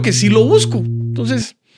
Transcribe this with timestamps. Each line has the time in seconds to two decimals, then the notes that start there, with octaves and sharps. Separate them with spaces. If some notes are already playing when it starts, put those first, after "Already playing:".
Already playing: B2
0.27 A#2